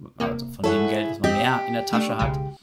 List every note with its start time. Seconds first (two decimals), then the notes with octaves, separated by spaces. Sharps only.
0.20 C3 A#3
0.64 E4 G#4 A4 C#5 F#5
1.24 C4 G4 D#5 G5
1.93 A3 D4
2.19 B1 C#3 G#3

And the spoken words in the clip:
also von dem Geld, was man mehr in der Tasche hat,